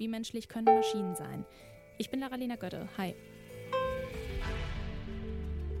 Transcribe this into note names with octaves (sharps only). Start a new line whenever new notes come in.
A4 G5
C5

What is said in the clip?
Wie menschlich können Maschinen sein? Ich bin Laralina Götte. Hi.